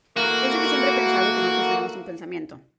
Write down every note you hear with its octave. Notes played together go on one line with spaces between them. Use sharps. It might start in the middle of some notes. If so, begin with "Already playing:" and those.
E3 A3 A#3 F#4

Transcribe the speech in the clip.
Es de que siempre he pensado que nosotros tenemos un pensamiento.